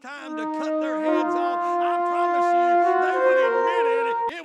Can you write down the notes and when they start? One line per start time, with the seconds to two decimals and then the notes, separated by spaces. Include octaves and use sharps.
0.19 D#4
1.08 F4
2.84 F#4
3.13 C5
3.42 A#4
3.72 A#4